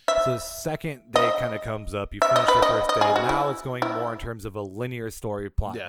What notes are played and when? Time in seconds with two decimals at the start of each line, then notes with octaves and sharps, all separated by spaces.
0.08 E5
1.16 D#5
2.22 E5
2.36 D#5
2.48 B4
2.62 D#5
2.89 D#5
3.01 G#4
3.16 F#4
3.29 E4
3.82 E4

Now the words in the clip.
So second day kind of comes up. You finish the first day. Now it's going more in terms of a linear story plot Yes.